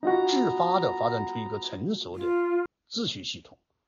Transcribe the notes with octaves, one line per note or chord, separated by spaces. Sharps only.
B3 D#4 F4 F#4 A#5
F4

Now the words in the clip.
自发的、发展出一个成熟的秩序系统，